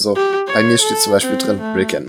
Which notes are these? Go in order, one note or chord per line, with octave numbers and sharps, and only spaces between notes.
G4
C#5
A4
C4
A3